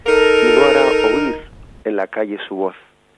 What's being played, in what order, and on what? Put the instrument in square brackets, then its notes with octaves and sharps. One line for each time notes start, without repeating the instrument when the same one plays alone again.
[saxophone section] D#4 A#4 [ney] A4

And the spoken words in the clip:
y no hará oír en la calle su voz.